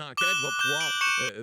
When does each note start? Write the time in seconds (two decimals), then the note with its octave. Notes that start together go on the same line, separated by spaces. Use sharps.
0.17 D6 F#6 E7 G7
0.59 D6 G6 E7 G7
0.81 D7 F#7
1.01 C#6 G6 C#7 E7